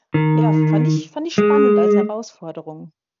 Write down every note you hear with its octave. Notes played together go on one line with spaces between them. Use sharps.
D#3
G#3